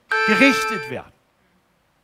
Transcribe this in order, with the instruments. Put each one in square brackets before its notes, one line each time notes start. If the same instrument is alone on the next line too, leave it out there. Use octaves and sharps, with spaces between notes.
[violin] A4 D7 [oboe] E6 [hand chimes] G6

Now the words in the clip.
gerichtet werden.